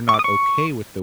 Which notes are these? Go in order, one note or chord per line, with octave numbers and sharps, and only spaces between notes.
C#6
D6
D#6
C#6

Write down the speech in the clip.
not okay with the